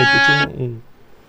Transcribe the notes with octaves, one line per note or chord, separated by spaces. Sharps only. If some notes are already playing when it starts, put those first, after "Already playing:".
Already playing: C#4